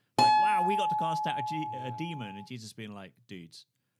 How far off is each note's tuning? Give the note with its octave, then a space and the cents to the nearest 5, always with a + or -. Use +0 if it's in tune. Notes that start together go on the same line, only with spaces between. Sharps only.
G#5 +45